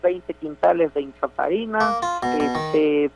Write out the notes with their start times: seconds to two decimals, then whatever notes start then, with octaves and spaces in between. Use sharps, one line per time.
1.81 A#3
2.02 F4
2.23 B2
2.40 B2
2.55 D#3